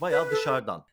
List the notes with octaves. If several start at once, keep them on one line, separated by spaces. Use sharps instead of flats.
B4
A4